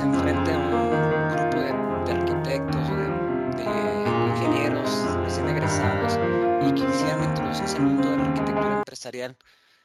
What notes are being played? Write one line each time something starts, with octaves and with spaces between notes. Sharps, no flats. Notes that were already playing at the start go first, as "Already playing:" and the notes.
Already playing: C#3 G#3
F2
F2
F3
A#3
D#3
D#3
F4
C3
G#3
F2
F3
D#3
C#4
D#2
G3
F3
C3
C3
G#3
G#3
A#2
A#2
D#4
C3
G#3
F2
F3
D#3
G2
G2
A#3
F3
F4
C#3
C4
D#3
D#2
D#2
G3
C#3
C4
D#2
G#3
G#3